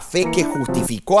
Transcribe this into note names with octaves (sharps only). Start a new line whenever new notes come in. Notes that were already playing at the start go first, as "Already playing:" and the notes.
E3 A#3 A#5 C#7
D4 E4
A#5 F#6
C3 F3 F#3